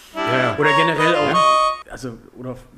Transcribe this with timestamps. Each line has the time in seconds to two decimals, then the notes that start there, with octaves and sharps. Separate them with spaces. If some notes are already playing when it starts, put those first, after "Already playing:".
0.15 G3 D4 E4
0.62 C#5 A#5
0.98 B4 D#5
1.13 F4
1.34 D#5 C#6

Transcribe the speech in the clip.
ja, ja, Oder generell auch, Ja. also, oder